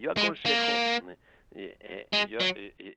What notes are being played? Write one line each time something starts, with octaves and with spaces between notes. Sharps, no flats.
G#3
A#3
G#3
F#3